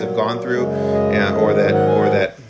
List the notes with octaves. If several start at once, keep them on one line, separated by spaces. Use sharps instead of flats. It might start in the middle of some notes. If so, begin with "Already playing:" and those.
Already playing: A#2 F#3
F#2 C#3 G#3
D#5
G#2 D#3 F#3
F#5
G#5
F#5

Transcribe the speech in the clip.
have gone through, and, or that or that